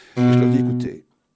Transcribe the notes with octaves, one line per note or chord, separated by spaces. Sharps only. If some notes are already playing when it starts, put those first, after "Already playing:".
B2